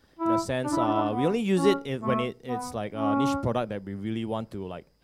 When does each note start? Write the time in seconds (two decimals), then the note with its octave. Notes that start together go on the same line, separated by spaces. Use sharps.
0.19 E4
0.64 D4
0.72 E4
0.80 D4
0.89 E4
0.97 D4
1.11 B3
1.56 C#4
2.02 A3
2.47 B3
2.93 C#4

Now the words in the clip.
In a sense, uh, we only use it if when it, it's like a niche product that we really want to like